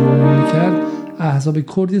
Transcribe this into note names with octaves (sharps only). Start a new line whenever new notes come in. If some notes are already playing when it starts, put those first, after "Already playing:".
Already playing: D#3 G3 A#3 D4
D#4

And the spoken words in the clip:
عمومی می‌کرد احزاب کردی